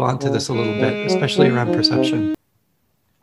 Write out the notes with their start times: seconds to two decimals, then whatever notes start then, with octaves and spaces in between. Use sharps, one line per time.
0.20 C#3
0.50 G#3
0.79 C3
1.08 F#3
1.37 F#3 A#3
1.66 F3 D#4
1.95 C3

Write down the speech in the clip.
on to this a little bit, especially around perception.